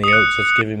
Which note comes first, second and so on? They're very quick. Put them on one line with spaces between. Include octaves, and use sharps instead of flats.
D#6 C#7 F#6